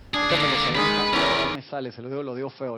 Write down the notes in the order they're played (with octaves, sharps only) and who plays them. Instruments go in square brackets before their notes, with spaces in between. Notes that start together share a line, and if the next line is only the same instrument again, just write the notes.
[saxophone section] D4 [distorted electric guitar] G#4
[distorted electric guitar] D3 A#3
[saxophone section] D#3 G#3 [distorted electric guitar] B4 B5
[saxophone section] E2 E3 C#4 [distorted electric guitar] A#4 B4